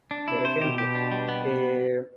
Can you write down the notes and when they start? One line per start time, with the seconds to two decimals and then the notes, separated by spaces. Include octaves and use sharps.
0.11 D4
0.28 C3 E4
0.45 C5
0.61 B2 G4
0.78 G4
0.95 D4
1.12 G3
1.28 B3